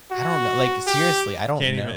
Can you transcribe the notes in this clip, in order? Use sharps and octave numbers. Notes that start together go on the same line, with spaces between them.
F#4
G4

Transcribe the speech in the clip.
i don't know like seriously i don't Can't know even.